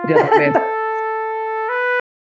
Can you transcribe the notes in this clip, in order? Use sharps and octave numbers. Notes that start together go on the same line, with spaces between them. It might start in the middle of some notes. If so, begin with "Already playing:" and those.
Already playing: F4
A4
B4